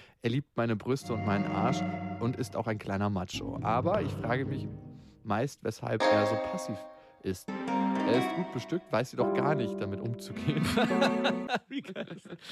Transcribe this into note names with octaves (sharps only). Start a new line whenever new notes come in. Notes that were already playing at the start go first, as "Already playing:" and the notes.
G2 D#3 F#3 F5
G#1 A#2 C#4
G#2 B2 E3
A1 A2 F#3
C2 G2 D3 E3
D3
C2 G#2 B2 D#3
C4 D#4 C#5 F5
G3 C4 A4
A#3
A2 D#4
E4 F#4
G3 E4 F4
A3 B3
F#3 A4 C#5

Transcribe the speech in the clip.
Er liebt meine Brüste und meinen Arsch und ist auch ein kleiner Macho. Aber ich frage mich meist, weshalb er so passiv ist. Er ist gut bestückt, weiß jedoch gar nicht, damit umzugehen. Wie geil ist das?